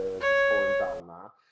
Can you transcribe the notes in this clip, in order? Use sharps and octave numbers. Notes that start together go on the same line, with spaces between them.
C#5